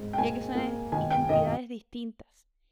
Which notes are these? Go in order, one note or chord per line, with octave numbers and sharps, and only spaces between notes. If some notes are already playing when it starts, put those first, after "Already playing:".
Already playing: G#2
G5
A#3 G#5
A#3
D#3 G#5
G5
D#3 D#5